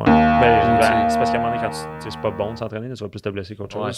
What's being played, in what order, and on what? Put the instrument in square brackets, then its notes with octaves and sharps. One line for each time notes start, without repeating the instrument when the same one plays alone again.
[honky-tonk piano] D#2 [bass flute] F5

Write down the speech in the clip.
Ouais. Ben, Ou, ben, tu c'est parce qu'à un moment donné, quand tu tu sais, c'est pas bon de s'entraîner, tu vas plus te blesser qu'autre Ouais, chose.